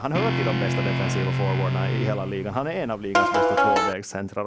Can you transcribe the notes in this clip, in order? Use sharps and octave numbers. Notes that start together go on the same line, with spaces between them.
C3 F4
F4
E3
C#4
A4